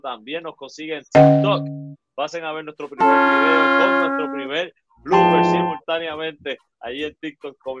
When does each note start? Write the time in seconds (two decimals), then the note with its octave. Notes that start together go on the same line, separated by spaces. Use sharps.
1.15 D3 C#4 B4 D#5 F#5
3.00 C#4 F4 A4
5.12 E2 G#2 F3 G5 A5 C6